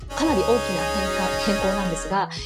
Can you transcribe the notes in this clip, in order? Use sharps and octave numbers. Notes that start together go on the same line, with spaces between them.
C#4 D#4 G#4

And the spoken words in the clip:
かなり大きな変化、変更なんですが、